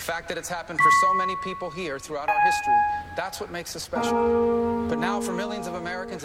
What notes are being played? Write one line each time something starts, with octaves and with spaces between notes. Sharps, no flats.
C#6 B6
G#5
A#3 G#4 A#4